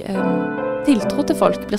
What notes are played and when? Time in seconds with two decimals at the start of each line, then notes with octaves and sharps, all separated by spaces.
0.15 D3 A3 C4 B4
0.58 C5
1.00 C3 G3 B3 D5
1.43 D5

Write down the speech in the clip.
eh, tiltro til folk blir